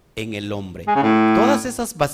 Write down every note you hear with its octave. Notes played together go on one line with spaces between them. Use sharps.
G#3
C#3
A2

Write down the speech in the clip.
en el hombre. Todas esas,